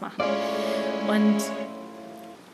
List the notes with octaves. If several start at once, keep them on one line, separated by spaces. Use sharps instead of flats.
A2 G#3 C#4 E4 F4 C#5 D5 F5